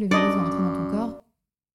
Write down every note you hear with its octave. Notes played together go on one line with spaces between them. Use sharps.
F#2 D4 D5 D#5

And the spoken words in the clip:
le virus va entrer dans ton corps,